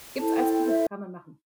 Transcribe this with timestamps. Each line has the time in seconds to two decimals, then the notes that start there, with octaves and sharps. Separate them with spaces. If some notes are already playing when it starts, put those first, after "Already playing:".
0.17 E4 A4 C5 A5
0.34 G5
0.51 G5
0.67 E5